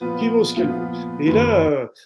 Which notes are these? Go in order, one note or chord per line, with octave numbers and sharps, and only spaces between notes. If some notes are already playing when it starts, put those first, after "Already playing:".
Already playing: A#2 F3 B3 F4 B4
A#2 F3 B3 F4
F#2 D#3 A#3 B4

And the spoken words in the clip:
qui vaut ce qu'elle vaut? Et là,